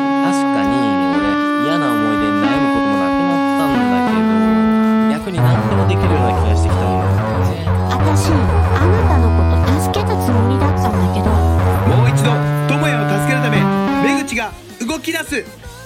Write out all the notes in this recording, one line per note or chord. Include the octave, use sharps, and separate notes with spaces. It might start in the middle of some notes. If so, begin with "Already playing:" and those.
Already playing: C#4
D4
C#4
B3
A3
B2
A2
G2
F#2
E2
F#2
G2
A2
F#2
F#2
G2
G2
F#2
E2
F#2
F#2
E2
F#2
F#2
G2
F#2
F#2
E2
F#2
G2
B2
C#3
D3
G3
C#4